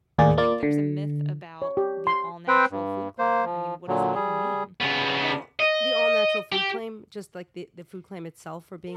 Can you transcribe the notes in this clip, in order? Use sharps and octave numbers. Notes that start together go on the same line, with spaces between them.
D#2 A2 A#3 G#4 D5
A#3 F4 D5
D3
C#5
G4
C6
C4 B4 C5 G5
G2
A#3 C5
F3
A#2 D3 F#3
G3 G#4
C#3 B3
D#5
G4